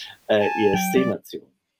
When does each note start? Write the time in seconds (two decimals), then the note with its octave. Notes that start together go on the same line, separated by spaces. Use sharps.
0.40 G#5 A5
0.74 F#3 G5
0.96 F#3 G3 D5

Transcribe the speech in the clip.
äh, ESC-Nationen.